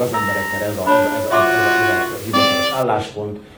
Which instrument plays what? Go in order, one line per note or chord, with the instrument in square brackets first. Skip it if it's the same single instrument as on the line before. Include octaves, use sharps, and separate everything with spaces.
[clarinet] A#5 [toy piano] E6
[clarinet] D4 [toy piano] C#5 B5
[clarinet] F4 [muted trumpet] F#4 [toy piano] E5 C6 D6
[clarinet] C4 [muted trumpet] D5